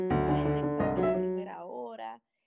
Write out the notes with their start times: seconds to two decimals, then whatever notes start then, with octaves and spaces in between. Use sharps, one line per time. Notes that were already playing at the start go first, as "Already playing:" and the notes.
Already playing: F#3
0.10 D2
0.28 D3
0.45 D3
0.63 D3
0.80 C2 D#5
0.97 F#3
1.03 E5
1.14 F#3